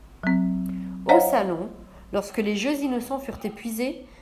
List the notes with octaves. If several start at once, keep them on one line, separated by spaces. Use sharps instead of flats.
F#3 C4
C5 C#5 D#5 F5 F#5 A#5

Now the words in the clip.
Au salon, lorsque les jeux innocents furent épuisés,